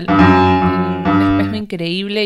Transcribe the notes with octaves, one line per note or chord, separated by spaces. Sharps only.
G2
F#2
F#2
G2